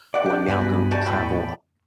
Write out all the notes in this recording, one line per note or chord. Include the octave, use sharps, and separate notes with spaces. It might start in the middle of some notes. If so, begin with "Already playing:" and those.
D5 F#5
D4 G4
C2 G2 B3 F#4 G#5 B5
F#4 G4 C#5 D5 G#5 A5
E2 A2 G5 B5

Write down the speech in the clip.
who are now going to travel